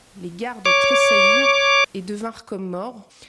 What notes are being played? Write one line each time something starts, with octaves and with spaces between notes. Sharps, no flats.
C#5 D6